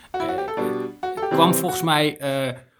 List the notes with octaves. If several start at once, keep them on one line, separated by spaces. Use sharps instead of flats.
F#4
E4
F#4
G4
A4
B2 G3 B3 D4
F#4
A4
G4
C3 E3 G3 C4
F#4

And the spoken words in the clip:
eh, het kwam volgens mij, eh,